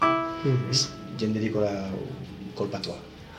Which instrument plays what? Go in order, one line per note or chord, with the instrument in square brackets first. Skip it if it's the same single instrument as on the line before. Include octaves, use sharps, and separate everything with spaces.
[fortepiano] E4 D6